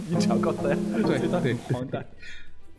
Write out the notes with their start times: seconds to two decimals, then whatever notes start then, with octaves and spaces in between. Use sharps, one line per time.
0.13 A2 F3 G#3
0.58 A2 F3 G#3
1.03 C3 E3 G3 A#3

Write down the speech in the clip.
你只要告诉大家对这段很荒诞。